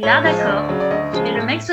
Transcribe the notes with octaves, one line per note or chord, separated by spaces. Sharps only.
A2 C#5
F3 G#3
D#5
D2 D5
C#3 F#3
D5
D2 D#5
C#3 F3 G#3
A2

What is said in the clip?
là, d'accord. Mais le mec se